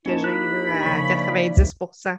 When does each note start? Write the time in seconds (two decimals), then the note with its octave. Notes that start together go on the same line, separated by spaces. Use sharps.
0.06 A#3 C#4 D#4 E4 A5
0.24 G4 B5 F#6
0.69 D4 D#4
0.83 C#3 F3 A#3 C#5 C#6
1.10 A#3 D5 E5